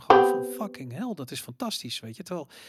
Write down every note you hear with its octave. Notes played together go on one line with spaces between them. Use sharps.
B3 C4 G4